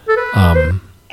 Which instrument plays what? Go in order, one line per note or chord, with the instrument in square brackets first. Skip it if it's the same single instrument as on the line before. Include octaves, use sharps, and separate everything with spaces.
[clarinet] A4
B4
C5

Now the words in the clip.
um,